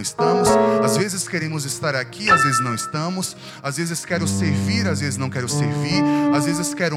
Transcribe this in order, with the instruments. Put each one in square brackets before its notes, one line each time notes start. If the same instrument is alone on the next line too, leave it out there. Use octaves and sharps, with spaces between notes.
[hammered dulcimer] A#3 B3 [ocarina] G#4
[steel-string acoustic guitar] A3 C#5 [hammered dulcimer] E5 A#5
[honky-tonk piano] E6 A6 E7
[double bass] G2
D3
D4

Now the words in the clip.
estamos, às vezes queremos estar aqui, às vezes não estamos, às vezes quero servir, às vezes não quero servir, às vezes quero